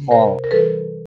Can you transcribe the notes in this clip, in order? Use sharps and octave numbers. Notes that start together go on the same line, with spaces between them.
C3 A#4 C5
A#4
E3 G3 A4 B4